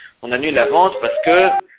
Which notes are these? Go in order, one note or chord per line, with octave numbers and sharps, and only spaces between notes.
G#4
C5
D5
D#5
F5
G5